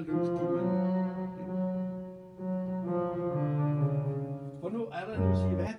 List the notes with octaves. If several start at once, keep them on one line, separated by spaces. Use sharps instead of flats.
F3
F#3
F#3
F#3
F3
D3
C#3
F#2